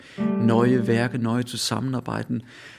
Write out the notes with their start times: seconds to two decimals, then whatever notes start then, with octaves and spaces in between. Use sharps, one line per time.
0.18 G3 A3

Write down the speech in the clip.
Neue Werke, neue Zusammenarbeiten,